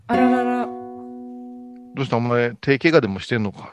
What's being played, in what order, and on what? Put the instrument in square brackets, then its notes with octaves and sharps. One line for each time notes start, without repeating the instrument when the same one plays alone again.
[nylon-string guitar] B3 F#4 F5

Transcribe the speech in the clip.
あららら。どうした？お前、手怪我でもしてんのか？